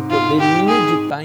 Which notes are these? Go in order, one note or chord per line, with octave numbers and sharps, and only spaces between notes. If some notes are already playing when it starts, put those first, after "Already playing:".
Already playing: G#2 C3
F4
G4
G#4